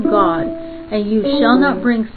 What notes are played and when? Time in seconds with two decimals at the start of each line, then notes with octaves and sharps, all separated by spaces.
0.05 E4
1.24 C#4
1.33 D4
1.54 F#3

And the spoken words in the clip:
God, and you shall not bring